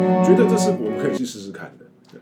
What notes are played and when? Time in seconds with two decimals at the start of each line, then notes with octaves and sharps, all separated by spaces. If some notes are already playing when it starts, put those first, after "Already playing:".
Already playing: A2 F3 F#3 A#3 D4 F#4
0.83 G#3 C#4 F#4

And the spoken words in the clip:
觉得这是我们可以去试试看的。